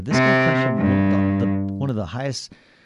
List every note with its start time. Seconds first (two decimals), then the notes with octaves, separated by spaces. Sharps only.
0.11 C3
0.78 G2